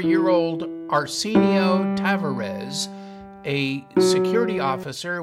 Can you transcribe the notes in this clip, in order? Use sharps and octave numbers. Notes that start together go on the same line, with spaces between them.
E3
G3
F#3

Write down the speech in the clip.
year old Arsenio Tavares, a security officer,